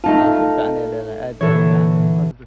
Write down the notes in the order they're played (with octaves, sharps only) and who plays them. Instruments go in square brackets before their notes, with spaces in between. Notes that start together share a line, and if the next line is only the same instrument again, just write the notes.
[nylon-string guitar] A3 A4 A5 [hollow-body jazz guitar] D#4 F4
[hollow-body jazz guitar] A#2 A4 C#5 [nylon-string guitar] D3 E3